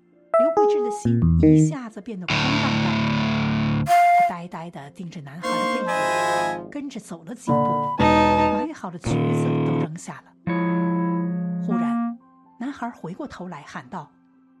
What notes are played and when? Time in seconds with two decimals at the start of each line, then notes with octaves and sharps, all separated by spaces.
0.34 E5
0.57 G#4
1.05 A#2
1.22 E2
1.43 D#3
2.30 D2 A2
3.88 F5
5.43 A#3 D4 D#4 C5 F5 C6 C#6
5.88 G#1 F3 D#5 E5 G#5 B5
7.47 A#2 D3 B5
7.99 E1 D#4 B4 A5
9.06 A#2 D#3
10.47 F3 G#3 E4 C#5
11.69 A#3